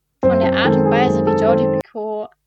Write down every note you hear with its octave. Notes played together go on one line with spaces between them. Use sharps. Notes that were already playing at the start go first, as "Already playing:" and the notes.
F#2 C4 C5
C4 C5
D#3 G#3 A4
G#4
F#2
A4
D#3 G#3 C4 C5